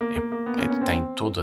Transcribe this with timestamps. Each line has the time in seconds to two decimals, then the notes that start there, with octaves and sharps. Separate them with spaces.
0.01 A#3
0.16 A#3
0.32 A#3
0.46 B3
0.58 C#4
0.70 C#4
0.81 C4